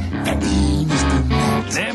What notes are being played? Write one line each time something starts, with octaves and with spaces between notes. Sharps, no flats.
C#2 G#2
G2
C#3 F#3 C4 D#4 G#4 A4
A3 B3 F#4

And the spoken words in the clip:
hver eneste nat.